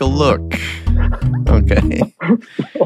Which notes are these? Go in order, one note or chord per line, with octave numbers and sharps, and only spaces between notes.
E2
D#1
B2 D3
C#2 G2
D#2 D#4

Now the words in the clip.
a look. Okay.